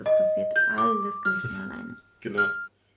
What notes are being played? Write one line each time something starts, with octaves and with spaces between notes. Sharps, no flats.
D#5
G6
D6
F6
F6